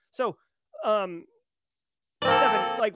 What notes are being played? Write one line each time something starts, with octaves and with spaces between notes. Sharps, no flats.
A#3 C4 A4 D5